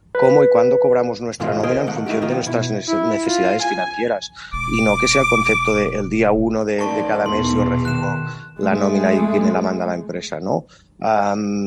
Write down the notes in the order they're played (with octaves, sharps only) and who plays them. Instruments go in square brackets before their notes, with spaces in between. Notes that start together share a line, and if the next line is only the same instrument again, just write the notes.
[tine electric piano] B4
[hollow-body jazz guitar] C#2 A2 D#3 E3 G#3 F4
G#4 A#4 C5 D#5 G5 G#5
D#3 A3 A#3 F#5
A3 A#3 D#4 E4 G4
D#3 F3 A#3 B3 D#4 F4
B2 E4
[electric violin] E4
F4
G#5
[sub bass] E1 [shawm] D6
[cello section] F3 A3 D5 [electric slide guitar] C#4 D#4 A#4 [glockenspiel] A5 C#6
[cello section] E2 B2 E3 [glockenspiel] C6
[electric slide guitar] D#3 [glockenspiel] F#6 E7
[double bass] G#3 A3